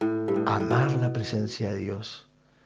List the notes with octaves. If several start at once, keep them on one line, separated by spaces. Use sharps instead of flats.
A2
G2
A2
A2
B2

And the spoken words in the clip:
amar la presencia de Dios,